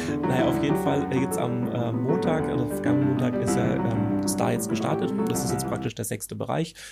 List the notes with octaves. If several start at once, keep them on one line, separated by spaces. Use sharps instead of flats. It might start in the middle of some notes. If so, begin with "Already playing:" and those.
Already playing: E2
D3
F#3
D2 E4
D2
F#3 G4
F#2
F#2
F#3
E3 A4
G3
A2
A2
C3 B3
F#3 A3
D2 B3
D2
D3
G3
G2 D4
G2
B2
G3
C2 E4
C2
F#3
G2
G2
F#3
G3
A2
A2 E4
F#4
G3 G4
C3 A4
F#3 A4
C2
C2
E3